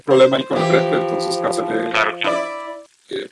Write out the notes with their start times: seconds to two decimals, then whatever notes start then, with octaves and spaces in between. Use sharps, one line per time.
0.10 C5
0.55 E3 F3 G4
2.24 E4 D5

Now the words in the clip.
problema ahí con el brete, entonces cancelé. Claro, claro. eh,